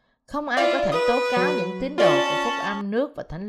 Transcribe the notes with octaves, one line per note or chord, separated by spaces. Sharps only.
E4 F4 D5 F5
B4 D#6
F#3
C#4 F4 D5 A5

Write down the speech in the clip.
Không ai có thể tố cáo những tín đồ của phúc âm nước và thánh